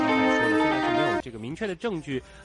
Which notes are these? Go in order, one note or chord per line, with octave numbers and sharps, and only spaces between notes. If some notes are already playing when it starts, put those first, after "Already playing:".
Already playing: C4 D#4
A4
D#4 A4
G4
F4
F4